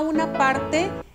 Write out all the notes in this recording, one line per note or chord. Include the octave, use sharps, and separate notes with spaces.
E3 A3 C#4
E3 B4 E5
F#2 A4 C#5
E3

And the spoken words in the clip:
una parte